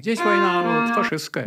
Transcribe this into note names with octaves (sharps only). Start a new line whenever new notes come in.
F4
A#3